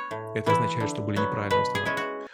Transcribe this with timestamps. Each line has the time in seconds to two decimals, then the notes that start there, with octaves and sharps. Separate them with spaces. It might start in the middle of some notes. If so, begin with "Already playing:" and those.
Already playing: B3 C#5
0.11 A2
0.46 E3 B3 E4
0.80 D3
1.16 F#3 B3
1.50 B2 B4
1.75 G#4
1.85 G#3 C#4 E4
1.97 F#4